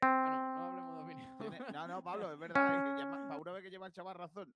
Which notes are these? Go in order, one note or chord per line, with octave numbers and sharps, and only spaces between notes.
C4
C#4